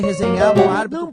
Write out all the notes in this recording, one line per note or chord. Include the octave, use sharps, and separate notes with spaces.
C#5
F#2 F#3 A#3
G4 D#5 E5
G#3 F#4 G4 A#4 C#5 F#5
D4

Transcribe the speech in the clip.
resenhar no árbitro,